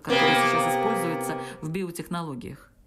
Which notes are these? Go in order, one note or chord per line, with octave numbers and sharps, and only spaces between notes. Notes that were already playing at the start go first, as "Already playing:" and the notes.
C3 A#3 B3